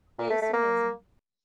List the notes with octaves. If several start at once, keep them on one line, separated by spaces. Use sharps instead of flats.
A#2
A3
A3
A#3